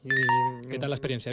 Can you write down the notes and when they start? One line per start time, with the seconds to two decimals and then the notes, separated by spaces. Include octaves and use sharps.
0.10 A6
0.17 A#6
0.23 A6
0.29 A#5